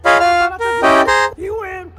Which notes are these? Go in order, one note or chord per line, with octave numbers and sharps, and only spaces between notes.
F4 G#4 C#5 D#5 F5 B5
F4 F5 F6
A#4
C#4 E4 G4 D#5 G5
G#4 C5 A#5 C6